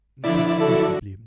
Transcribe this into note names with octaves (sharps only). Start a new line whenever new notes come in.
D3 F3 D4 E4 D5
D3 F#3 F#4 A4